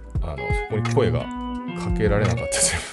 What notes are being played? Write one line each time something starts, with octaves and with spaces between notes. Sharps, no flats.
G#4
A#2
B3
F3
A#2
C#5